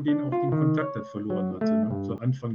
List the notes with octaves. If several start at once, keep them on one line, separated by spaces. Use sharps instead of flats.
D4
F4
D#3
C#5
F#3
A3
G2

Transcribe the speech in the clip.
den auch den Kontakt dann verloren hatte, ne? so Anfang